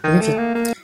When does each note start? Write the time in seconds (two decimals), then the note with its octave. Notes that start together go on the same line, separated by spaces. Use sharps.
0.04 D#3
0.21 A3
0.37 A#3
0.55 A#3